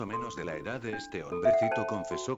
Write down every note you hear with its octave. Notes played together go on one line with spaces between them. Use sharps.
A4 C6
E4
D4
A4
E5
F#5
G5
C5 A5
F#4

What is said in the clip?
o menos de la edad de este hombrecito, confesó